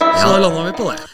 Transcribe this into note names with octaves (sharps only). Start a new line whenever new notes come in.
D#3 E4 E5
F#3
D#3
D#3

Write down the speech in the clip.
Så Ja. da landa vi på det.